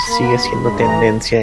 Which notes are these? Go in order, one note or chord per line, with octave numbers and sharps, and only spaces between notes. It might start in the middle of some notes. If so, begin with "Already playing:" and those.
Already playing: B5
A#3
B3
G2
G#3
G2
E3 A#5